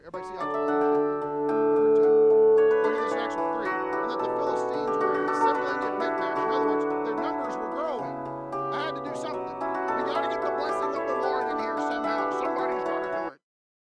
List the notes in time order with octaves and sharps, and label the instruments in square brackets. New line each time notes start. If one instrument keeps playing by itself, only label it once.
[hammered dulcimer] F#3 C#5
D3 D5
E5
D3 F#5
G5
D3
D3
A2 G5
A2
A2 F#5
A3
D4 C#5
B4
D4 B4
D5
E3 C#5
E3
F#3 F#4
E4 G4
B2 A4
C#4 F#4
D3 F#4
G4
D4 F#4
F#4
D4 A4
A4
D4 B4
G4
G3 F#4
E4
G3
F#4
D3 F#4
D4
F#3
E4
B3
E4
C#3
C#3
C#3 G4
B3
B2
F#3
C#4 E4
F#4
B2 A4
G4
C#4 E4
E4 F#4
G3 G4
A4
E4 C#5
D5
G3 F#5
G5
D4
E5
D4 F#5
F#5
E3 E5
G4
E4 F#4
E4
E3 F#4
C#5
E4 C#5
F#4
E3